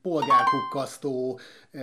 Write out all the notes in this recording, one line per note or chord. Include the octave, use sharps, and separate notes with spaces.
A#5
C#6
G5
C6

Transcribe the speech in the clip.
polgárpukkasztó